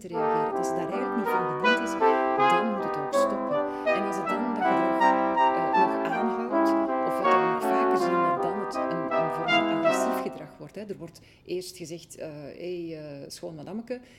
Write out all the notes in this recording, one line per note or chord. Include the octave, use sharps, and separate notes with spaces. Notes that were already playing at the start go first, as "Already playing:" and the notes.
A#3 D#4 G4 A4
C4 E4 G4
G3 B3 D4 G4
B3 D#4 F#4 A#4
G3 B3 E4 B4
C4 E4 G4 A4
C4 F4 G#4
B3 D#4 G4
G#3 C4 E4 C#5
B3 D4 G4 D5
B3 E4 G4 D#5
G3 A#3 D4 E5
G3 C4 E4 G4 F#5
G3 C4 E4 G4 A#5
C4 E4 G4 A#5
A3 C#4 E4 G4 A5
A#3 D#4 F#4 G5
G#3 C#4 E4 G4
C4 E4 G4
A#3 D#4 F#4 C#5
A3 C#4 F#4
G3 C4 F4
B3 D#4 G4
C4 E4 G4 D#5
B3 D#4 G4 E5
G#3 B3 E4 F5
G3 C4 D#4 F#4 E5